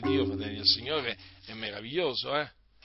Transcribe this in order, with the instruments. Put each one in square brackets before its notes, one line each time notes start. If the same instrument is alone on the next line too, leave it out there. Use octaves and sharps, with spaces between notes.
[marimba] F#2 C#4 D4 G4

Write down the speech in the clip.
Dio, fratelli del Signore, è meraviglioso, eh?